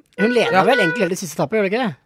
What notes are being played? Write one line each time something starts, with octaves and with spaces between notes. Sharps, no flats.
B4
A#4
B4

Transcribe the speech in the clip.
Hun leda vel egentlig hele siste etappe, gjør hun ikke det?